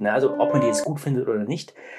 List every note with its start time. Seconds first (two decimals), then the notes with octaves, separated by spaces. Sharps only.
0.20 D4
0.34 D4
0.49 C5
0.63 D4